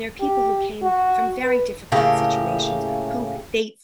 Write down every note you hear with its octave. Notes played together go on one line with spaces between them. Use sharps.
G4
F#4
B4
A2 C#3 A#3 G4